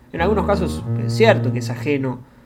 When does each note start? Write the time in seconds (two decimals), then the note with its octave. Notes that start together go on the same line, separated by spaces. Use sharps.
0.17 D#2
0.83 A#2